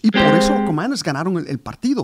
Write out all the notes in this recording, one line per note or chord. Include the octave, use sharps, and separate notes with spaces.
G#3 C4 G4 C5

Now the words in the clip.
Y por eso los Commanders ganaron el, partido.